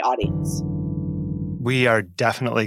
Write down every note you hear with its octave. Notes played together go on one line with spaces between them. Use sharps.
G#1 F#2 D3 E3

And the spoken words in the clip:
audience. We are definitely